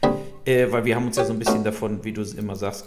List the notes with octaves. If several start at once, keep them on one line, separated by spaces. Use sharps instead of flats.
A#1 D3 G3 C4 G#4 B5
G4 C#5
A3 B3 C#4 D#4 F4 F#4